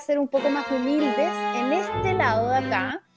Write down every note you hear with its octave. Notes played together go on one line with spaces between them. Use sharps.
A#3 C5
G#3 G#4
G#1 A4
G2
C4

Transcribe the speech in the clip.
ser un poco más humildes en este lado de acá